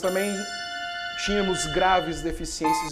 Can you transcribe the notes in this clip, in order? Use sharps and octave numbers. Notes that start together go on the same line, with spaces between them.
F5 F#6 A6
A5 C6 D#6 C#7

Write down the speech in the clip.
também tínhamos graves deficiências